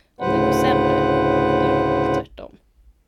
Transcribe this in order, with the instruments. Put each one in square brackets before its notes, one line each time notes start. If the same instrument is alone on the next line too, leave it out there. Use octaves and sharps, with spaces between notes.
[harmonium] D2 A2 C#3 B4 C5 F#5